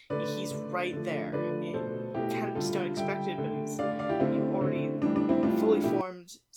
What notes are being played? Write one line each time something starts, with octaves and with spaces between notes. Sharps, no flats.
D3 A3 B4 D5
D3 A3
D3 F3 A3
D3 F3 A3 B4 D5
B2 A3 A4 C5
B2 A3 E4 G4
D3 G3 F4 A4
D3 G3 E5 G5
D3 A3
D3 A3 D5 F5
D5 F5
E4 G4
D3 A3 C4 E4
D3 A3
A2 E3 G3 D4
D4
C4 E4
A2 E3 G3 D4 F4
B2 A3 E4 G4